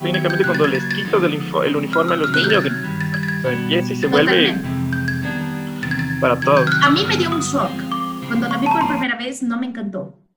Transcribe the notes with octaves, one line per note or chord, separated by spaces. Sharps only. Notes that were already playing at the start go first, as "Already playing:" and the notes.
Already playing: D#3 F#3 B3 E4 G4
G#6
G6
C#3 F#3 A#3 F#6
A6
G#6
A6
A6
D3 F3 G#3 B3 D#4
C#3 F3 G#3 C4
F6
E6
C3 D#3 F#3 F6
F#6
G6
A6
G#6
G2 D#3 G3
A6
G#6
A6
G#6
B2 G3 B3 D4 F#4
D3 F3 G#3 C4 A6
G#6
G6
F2 C3 E3 G#3
G6
G#6
D#3 G3 B3 D4
E2 C3 D#3 A6
G#6
A6
C3 D#3 F#3 G#6
G6
F6
F#6
E6
G2 D3 F#3 B3
D#6
F3 G#3 C4 F4
D6
C#3 F3 G#3 C4
C#6
A5
A#5
A2 F3 A#3 D4 F4 C6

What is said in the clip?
Técnicamente cuando les quitas el, uniforme a los niños, o sea, empieza y se vuelve para todos. A mí me dio un shock. Cuando la vi por primera vez no me encantó.